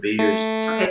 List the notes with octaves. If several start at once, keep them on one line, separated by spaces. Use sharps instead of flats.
A3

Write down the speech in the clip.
be used. Okay,